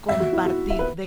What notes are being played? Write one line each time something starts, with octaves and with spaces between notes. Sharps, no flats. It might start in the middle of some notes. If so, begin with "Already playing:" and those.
E5
F#4
E4
F#4
E5
B4